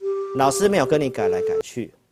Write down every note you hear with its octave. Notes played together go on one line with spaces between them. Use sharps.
G4
A4